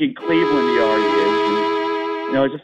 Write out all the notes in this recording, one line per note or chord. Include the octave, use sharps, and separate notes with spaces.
E4 G#4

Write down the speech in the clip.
in Cleveland, he already is, and you know, he's a